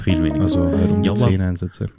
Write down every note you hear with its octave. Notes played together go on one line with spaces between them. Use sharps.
D#4
D#4
C#4
G#3